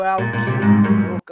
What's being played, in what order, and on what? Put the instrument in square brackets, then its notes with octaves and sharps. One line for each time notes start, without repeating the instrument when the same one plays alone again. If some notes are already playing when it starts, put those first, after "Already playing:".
[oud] A#2
A#2
C3
G#2
F#2